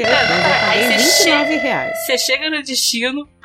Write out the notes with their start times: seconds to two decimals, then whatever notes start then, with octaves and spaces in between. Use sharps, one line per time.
0.04 E5 F5